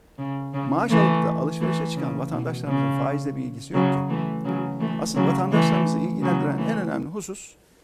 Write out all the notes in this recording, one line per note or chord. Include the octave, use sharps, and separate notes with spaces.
C#3
C#3
E3 A3
E3 A3
C#3
B2
C#3
C#3 F#3
E3 A3
C#3 F#3
E3 A3
C#3 F#3
E3 A3
C#3 F#3
E3 A3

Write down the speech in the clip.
Maaş alıp da alışverişe çıkan vatandaşlarımızın faizle bir ilgisi yok ki. Asıl vatandaşlarımızı ilgilendiren en önemli husus